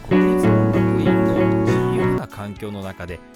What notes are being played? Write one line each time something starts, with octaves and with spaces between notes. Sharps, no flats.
F#3 B3 D4 F#4
A2 F#3 C#4
A2 F#3 C#4
A2 F#3 C#4
A2 F#3 C#4
B2 F#3 B3 F#4
B2 F#3 B3 F#4